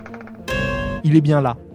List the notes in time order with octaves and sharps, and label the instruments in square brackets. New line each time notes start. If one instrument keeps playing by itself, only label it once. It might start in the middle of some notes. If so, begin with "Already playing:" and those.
[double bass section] G1 C2 [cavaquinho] C5 C#5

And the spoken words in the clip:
Il est bien là,